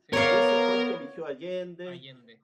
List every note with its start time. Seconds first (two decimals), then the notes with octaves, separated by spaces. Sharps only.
0.13 B3 A#4 C#5 D5 F5